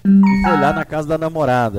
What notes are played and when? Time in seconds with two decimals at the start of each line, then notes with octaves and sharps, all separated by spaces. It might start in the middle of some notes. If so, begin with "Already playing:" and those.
0.05 G3
0.23 A#5 C#7
0.44 F#5 G#5 A#5 E6 F6 G#6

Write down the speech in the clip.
E foi lá na casa da namorada.